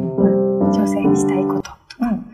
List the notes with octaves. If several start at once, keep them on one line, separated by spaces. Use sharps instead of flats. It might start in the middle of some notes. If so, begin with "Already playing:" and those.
Already playing: C3
G3 C4
G2
D3 G3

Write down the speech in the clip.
まあ、挑戦したいこととか